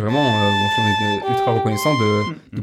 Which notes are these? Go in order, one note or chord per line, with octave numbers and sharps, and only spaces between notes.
A5
G4
C6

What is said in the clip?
Vraiment, euh, bon, on est euh, ultra reconnaissant de, de Mhm.